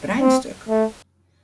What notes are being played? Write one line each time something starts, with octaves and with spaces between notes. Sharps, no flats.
C4
A3